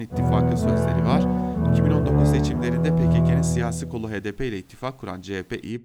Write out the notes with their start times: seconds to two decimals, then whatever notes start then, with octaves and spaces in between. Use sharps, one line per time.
0.11 E2 B2 F#3 B3
0.60 E2 B2 E3 A3
1.08 D2 F#3 B3
1.57 E2 B2 E3 A3
2.05 D2 D3 F#3
2.53 E2 B2 E3
3.02 E2 B2